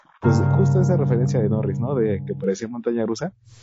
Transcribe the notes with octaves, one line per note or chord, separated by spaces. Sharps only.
G2 C#3 A#3